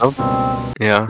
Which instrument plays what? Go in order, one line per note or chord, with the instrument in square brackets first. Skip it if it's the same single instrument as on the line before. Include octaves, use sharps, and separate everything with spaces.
[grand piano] C#2 B2 G3 A#3 [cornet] C4